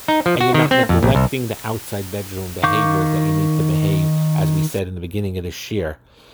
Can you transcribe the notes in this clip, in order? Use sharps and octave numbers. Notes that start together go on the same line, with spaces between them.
D#4
F3
F#4
D#3
C4
F2
A#1
C2
D#3 F5 C#6 D6 G6